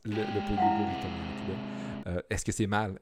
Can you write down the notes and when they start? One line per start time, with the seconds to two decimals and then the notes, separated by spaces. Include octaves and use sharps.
0.12 G#3 G4
0.57 E4 F5 F#5
0.87 C3 G#3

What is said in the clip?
Le, pot de yogourt, il tombe dans la poubelle. est-ce que c'est mal?